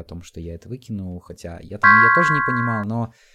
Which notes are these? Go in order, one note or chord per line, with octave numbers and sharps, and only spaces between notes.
C6 C#6 F6 G6 G#6 B6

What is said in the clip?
о том, что я это выкинул, хотя я там и я тоже не понимал, но